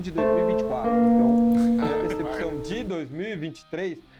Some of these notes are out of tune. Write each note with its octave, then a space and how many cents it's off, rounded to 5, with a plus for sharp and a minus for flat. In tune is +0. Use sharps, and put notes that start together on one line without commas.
A3 -5 C5 +0 A5 +0
A#3 +0 D4 -40 B4 -20
D#4 -15 A4 +0